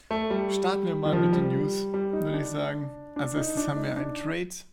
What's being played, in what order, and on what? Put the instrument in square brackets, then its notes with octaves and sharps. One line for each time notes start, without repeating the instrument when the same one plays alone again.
[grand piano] A3
G3
D#3
F3
G3
G3
D#4
D4
D4
D#4
D4
D#4
D4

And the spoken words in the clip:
Starten wir mal mit den News, würde ich sagen. Als erstes haben wir einen Trade